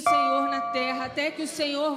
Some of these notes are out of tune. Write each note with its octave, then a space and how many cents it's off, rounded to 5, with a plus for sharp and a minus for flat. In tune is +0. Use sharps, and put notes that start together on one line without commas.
F5 +0 D6 -20